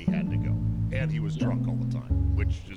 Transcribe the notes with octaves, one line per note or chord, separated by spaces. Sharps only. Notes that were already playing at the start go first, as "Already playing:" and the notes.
E3 F#3 G3 A3
A1 G#2 A3 D4
D#3
B2 A3 B3 C4
C#2 F#2 C#4